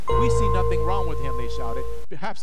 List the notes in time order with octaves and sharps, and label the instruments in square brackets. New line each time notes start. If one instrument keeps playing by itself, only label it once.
[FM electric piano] A1 A#4 C6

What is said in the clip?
We see nothing wrong with him, they shouted. Perhaps